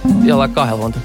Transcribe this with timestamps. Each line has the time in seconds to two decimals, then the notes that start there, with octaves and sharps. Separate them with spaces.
0.05 C4
0.11 G3
0.16 A#3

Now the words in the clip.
jollain kahdella hunta.